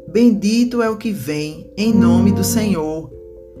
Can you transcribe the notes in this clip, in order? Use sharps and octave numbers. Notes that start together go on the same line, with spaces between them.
G2 C#3 F3 A#3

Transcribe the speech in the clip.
Bendito é o que vem em nome do Senhor.